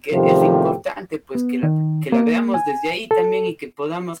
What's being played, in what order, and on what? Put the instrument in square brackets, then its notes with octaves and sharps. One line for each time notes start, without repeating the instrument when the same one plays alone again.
[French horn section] E2 A2 C3 D#3 F3 G4
[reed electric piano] B3
D#3
A#3
G#5
A4